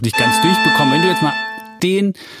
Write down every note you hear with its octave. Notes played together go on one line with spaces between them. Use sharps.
A3 A5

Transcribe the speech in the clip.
nicht ganz durchbekommen. Wenn du jetzt mal den